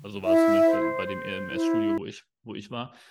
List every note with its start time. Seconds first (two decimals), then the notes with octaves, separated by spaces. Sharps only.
0.24 E4 E5
0.65 C5
1.07 C5
1.48 E4